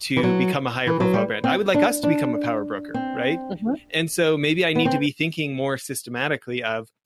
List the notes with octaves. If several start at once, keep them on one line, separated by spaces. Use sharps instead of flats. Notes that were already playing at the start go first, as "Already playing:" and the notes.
E3
F#3
E3
F#3
G3
C4
D4
D4
C4
B3
C4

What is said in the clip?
to become a higher profile brand. I would like us to become a power broker, right? Mm-hmm. And so maybe I need to be thinking more systematically of,